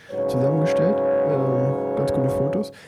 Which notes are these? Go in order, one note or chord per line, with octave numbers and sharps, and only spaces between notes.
G#2 C#3 F#3 B4 C#5